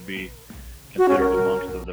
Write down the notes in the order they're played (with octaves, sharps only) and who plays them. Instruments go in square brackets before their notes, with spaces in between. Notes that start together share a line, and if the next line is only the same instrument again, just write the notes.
[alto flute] F#4
C#4
A#4